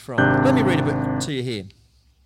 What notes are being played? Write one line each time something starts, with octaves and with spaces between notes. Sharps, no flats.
G#1 C3 D4 F#6 G6